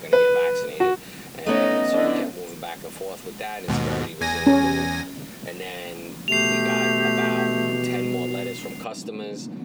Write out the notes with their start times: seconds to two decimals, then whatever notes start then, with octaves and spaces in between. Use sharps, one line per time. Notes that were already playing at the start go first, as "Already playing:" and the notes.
0.13 B4
0.80 F#4
1.46 A3 B3 C#4 D#4 D#5
1.93 D3 E3 D4
3.68 D#2 G#2 B2
4.21 E2 G#5 A#6
4.47 C#4
6.28 B2 A3 G4 C7 F7